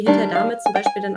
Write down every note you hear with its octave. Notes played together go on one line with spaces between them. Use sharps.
D#3 G3 D4
F5
G#5
G5
G#5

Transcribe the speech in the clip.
hinterher damit zum Beispiel dann